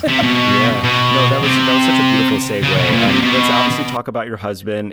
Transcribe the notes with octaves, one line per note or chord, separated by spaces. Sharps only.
C3
B2
B2
C3
C#3
B2
A#2
C3
B2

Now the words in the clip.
Yeah, yeah. No, that was that was such a beautiful segue. And let's obviously talk about your husband.